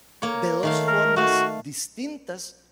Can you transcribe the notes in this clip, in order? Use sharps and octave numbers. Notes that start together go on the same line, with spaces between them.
A#3 C#5
D#3 A3 F5
A#4
A3 F#4 F5